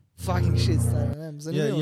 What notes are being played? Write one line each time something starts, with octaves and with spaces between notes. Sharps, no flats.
F2 A#2